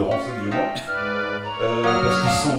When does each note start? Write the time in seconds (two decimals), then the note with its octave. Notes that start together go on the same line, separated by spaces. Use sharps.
0.11 C#4 F4
0.51 D#4 E5 G5
0.87 G#2 B4 D5 F6
1.44 C#5 A#5
1.83 F#3 A#3 D#6 F6
2.25 A3 D4 F5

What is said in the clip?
renseignement, euh, parce qu'ils se sont